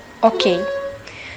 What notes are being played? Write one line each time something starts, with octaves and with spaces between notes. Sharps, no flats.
A4
F#4
C5
C#5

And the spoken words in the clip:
ok.